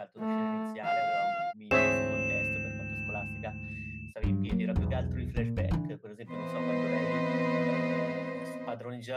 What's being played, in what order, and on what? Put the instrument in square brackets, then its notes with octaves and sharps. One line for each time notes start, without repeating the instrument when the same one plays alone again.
[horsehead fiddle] A3
F5
[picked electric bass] D2 G#2 E3 [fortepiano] C4 [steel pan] G#4 C#5 E5 [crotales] E7
[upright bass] G2 F#3
F#3 A#3
B1 E2
A#2
F#2 E3
D3 E3
[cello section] E3 B3 C4 B4 C5 D#5